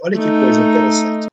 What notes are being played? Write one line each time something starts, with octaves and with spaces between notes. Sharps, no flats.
A3 D#4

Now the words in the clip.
Olha que coisa interessante.